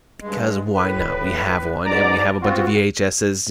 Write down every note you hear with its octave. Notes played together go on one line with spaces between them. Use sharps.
G2 G#3
A2 B4
G#2 B2 D5 A#5 D6
B3 C4 F4 F#4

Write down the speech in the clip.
because why not? We have one, and we have a bunch of VHSs.